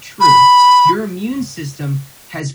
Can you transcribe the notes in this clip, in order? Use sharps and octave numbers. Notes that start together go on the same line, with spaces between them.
B5